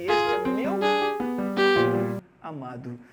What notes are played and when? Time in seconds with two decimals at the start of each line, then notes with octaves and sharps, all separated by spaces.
0.08 F4 G#4
0.27 A#4
0.45 C4
0.64 G3
0.82 D4 G#4
1.01 G4
1.20 B3
1.38 G3
1.57 B3 G4
1.76 A#2
1.93 G3